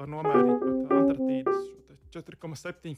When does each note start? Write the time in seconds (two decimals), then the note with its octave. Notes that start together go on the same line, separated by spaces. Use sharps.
0.25 G#4
0.34 B3 G4
0.48 G#4
0.62 C4 G4
0.91 C#4 G4
1.18 C4
1.46 G4